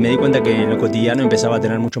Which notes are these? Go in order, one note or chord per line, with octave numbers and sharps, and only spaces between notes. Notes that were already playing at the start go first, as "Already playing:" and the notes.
Already playing: F2 C3 G3 A3 G4
B4
D3 A3 A4
B3 B4
A3 C4 A4
G3 G4
B3 E4
C3
F3 A3 A4
C3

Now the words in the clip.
me di cuenta que en lo cotidiano empezaba a tener mucho